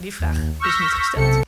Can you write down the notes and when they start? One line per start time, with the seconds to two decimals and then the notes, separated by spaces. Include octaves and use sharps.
0.19 D#2
0.60 C#6 E6 F6 G6 A#6 B6
1.16 B1 C3 A4 C#7